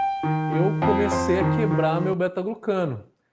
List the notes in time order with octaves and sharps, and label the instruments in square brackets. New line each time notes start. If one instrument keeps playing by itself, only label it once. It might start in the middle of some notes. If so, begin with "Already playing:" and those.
Already playing: [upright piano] G5
D#3
D#3
F2
F2 C5
D#3
D#3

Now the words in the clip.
eu comecei a quebrar meu beta-glucano.